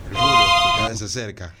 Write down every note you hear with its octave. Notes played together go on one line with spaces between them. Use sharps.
F5 C6 D#6